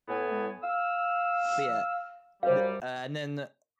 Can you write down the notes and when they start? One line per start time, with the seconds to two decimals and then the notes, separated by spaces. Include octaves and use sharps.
0.09 A2 B3 G#5
0.63 F5 E6
2.43 F#2 G3 C5 F5